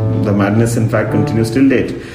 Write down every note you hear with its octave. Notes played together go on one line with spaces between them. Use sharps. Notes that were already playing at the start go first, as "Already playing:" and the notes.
Already playing: A2
D3